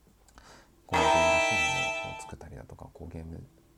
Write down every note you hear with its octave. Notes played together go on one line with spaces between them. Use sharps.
D#3 D#4 E4 E5 G5 A5